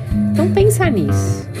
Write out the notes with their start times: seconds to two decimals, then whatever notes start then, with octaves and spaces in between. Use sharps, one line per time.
0.11 G#2
0.59 A#2
0.84 G#2
1.08 G2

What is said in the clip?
Então pensa nisso.